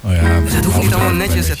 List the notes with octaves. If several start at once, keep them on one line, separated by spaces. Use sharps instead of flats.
G#3 E4 G6 A#6
G#2 F3
G#2 C3
C4 C6 D#6 A#6 E7
B1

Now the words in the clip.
Nou ja, Dus het hoeft niet allemaal netjes.